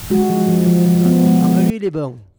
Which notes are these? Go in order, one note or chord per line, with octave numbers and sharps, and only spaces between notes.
G#3 F#4
F3
F3
F3
F3
B3
G#3
F3